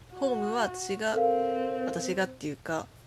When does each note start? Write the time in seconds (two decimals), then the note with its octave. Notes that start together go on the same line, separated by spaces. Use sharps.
0.14 F#4
1.14 C4 A4 A#4 F5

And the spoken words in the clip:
ホームは私が私がっていうか